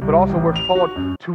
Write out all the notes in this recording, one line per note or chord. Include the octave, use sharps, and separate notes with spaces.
C2
A1
F7
F#4
F#2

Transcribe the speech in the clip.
but also we're called to